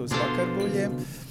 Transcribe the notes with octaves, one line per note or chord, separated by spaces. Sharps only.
B2 G#3 D4 F4 A4 C5